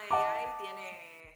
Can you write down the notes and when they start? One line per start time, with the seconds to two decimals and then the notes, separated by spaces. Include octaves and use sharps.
0.11 D#5 F#5 A5 D6